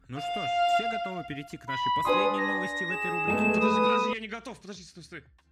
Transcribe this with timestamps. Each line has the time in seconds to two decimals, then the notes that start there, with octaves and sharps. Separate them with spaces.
0.16 F5
1.68 B5
2.05 D4 B4 G#5 C6 D#6
2.38 A#6
2.91 G#4 E7
3.27 G#3 A3 B3 E7
3.60 B4 D#6